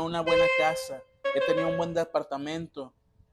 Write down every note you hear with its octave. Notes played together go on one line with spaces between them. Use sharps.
C5
C#5
C5
C#5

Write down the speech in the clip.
una buena casa, que tenía un buen departamento,